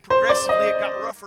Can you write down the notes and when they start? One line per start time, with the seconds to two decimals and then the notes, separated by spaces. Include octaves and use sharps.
0.10 C5
0.29 D5
0.49 D#5